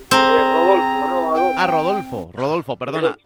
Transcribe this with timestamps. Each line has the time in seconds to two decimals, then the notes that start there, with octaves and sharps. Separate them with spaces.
0.11 C4 G#4 A#5
1.34 G5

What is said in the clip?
Eh, Rodolfo, ¿no? Adolfo, Ah, Rodolfo, Rodolfo, perdona.